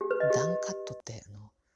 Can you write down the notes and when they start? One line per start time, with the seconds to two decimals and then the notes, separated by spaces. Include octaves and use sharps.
0.01 G4
0.11 B4
0.20 D#5
0.30 G4